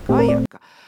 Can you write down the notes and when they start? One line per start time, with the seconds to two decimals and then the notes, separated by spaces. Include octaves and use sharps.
0.09 A#2 A3 C4 G4
0.19 A#4
0.28 D5